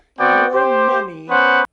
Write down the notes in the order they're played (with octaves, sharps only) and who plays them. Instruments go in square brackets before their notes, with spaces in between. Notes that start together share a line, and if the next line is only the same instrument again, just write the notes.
[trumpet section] B3 C4 F#4 D5 G5
G4 C5
B3 C#4 B4 C5 F#5